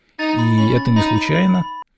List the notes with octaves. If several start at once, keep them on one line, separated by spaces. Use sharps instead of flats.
D#4 A6
B5
C#4 B5
A6
D#4 B5
B5
B5
B5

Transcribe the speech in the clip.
И это не случайно,